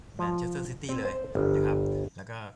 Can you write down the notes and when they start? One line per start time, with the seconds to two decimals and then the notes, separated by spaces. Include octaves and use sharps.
0.19 F3
0.89 C4
1.05 C5
1.35 G1